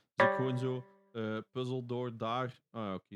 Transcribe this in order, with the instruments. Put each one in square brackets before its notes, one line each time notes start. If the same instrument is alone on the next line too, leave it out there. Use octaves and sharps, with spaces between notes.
[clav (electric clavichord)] G3 [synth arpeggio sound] C#5 A6 A#6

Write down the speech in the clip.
Dus ik gewoon zo eh puzzel door daar. Ah ja, oké.